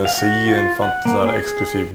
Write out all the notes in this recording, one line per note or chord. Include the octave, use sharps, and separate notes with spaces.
F5
F#4
F4
F#5
A#3
G#4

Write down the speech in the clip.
and Sea, en sån exklusiv